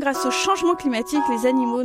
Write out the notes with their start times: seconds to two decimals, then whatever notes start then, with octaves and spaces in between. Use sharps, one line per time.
0.14 E4 F#4 C#5
1.15 D#4 G#5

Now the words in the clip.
grâce au changement climatique, les animaux